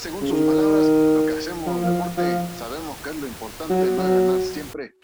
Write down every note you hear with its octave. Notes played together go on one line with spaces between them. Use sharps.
C#3
D#3
F3
F3
F3
F#3
F#3